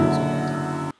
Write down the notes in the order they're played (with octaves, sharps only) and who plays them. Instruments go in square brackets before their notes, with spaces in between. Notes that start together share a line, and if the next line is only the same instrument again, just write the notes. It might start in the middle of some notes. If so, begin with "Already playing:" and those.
Already playing: [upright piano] F#1 F#2 D3 E4 F#4